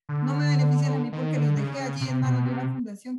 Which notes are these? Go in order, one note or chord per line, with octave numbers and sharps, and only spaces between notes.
D3
D#3
D3
C#3
C3
B2
C3